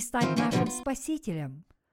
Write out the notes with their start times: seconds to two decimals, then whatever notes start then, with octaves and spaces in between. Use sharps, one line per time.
0.21 D#3 E3 C4 F4
0.36 D3 E3 A3 C#4 D4 G#5
0.51 F2 G#2 B2 D3 D#3 F3
0.66 F4